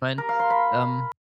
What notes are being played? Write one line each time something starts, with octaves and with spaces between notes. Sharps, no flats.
A#4
F5
C6
B5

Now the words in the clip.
meine, ähm,